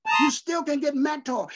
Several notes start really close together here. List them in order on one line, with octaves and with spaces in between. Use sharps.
A5 A#5 D#6 C6